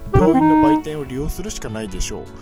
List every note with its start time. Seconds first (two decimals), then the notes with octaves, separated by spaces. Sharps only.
0.14 G4
0.21 F#3
0.27 E4
0.34 C4
0.40 D#4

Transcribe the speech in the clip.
病院の売店を利用するしかないでしょう。